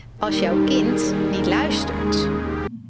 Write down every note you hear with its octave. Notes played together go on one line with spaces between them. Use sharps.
D#2 D#3 G3 G4
G#4
D#2 C#3 G#3 A#4
G#4
G#2 G4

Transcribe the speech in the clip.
als jouw kind niet luistert?